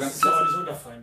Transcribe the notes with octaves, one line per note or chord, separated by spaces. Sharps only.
E6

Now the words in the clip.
ganz ist ja auch nicht unter freiem